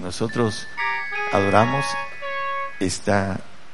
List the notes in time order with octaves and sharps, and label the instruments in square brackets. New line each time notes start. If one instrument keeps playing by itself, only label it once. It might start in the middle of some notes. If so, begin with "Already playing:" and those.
[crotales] A6
[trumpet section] G4 A#5 D6 [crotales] G#6 B6 C#7
[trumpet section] G#4 [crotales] G#6 D#7
[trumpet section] C#5 G#5 A#5
C#5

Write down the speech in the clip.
nosotros adoramos, está